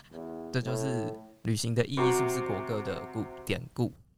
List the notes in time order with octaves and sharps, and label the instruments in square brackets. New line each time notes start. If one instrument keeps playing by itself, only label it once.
[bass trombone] E2
A2
[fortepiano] C3 F#4 A#5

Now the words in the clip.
这就是旅行的意义，是不是国歌的故典故？